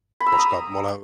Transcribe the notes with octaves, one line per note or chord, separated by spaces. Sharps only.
B5
E6
A#5
D#6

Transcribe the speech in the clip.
koska mole,